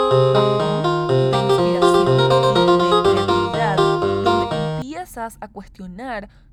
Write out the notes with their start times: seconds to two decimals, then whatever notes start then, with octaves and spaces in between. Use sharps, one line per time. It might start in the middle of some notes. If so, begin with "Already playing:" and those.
Already playing: C4 G#4
0.11 C3
0.35 G#3
0.60 D#3
0.84 F4
1.09 C3
1.33 A#3 G4
1.49 G4
1.58 F3
1.82 F4 G4
1.94 G4
2.07 C3
2.19 A#4
2.30 A#3 C5
2.43 C5
2.56 F3 A#4
2.68 F4
2.80 F4
2.92 G#4
3.05 G2 G4
3.17 G4
3.28 A#3 F4
3.54 D#3
3.78 F4 G4
4.02 G2
4.26 A#3 F4
4.51 D#3